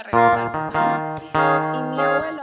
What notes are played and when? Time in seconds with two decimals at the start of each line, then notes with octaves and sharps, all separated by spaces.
0.13 A#2 A#3 F4 A#4 F5
0.33 A#2
0.54 D#3
0.74 D#3 A#3 F4 A#4 F5
1.35 D#3 C#4 G#4 C#5 F5
1.96 C#4 G#4 C#5 F5